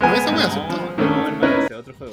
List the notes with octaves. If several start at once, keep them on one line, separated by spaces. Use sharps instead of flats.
G#3 B3 G#5
G2 G#3
F3
D#3 A3 C#4 D4 A4
C#4 D#4 E4 A#4 B4 C#5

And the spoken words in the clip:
No es esa wea, ¿cierto? No, no, hermano, ese es otro juego.